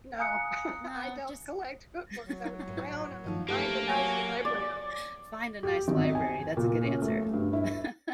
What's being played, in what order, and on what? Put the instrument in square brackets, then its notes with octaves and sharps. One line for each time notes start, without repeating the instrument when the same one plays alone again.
[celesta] F5 G#5 A#5 D#6 F#6 C#7
[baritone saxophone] F#3
[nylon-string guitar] A2
D#3 F3 D#4
[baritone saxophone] A3 [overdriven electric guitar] A#3 [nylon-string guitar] G4 B4
[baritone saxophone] F#3 [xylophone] G#5 A#6
[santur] D5
[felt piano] G4
G#1
G#5
A#2
C#4
A3
G2
E4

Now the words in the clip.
No, no I don't just... collect cookbooks. I would drown in them. Find a nice library. Find a nice um, library. That's a good answer.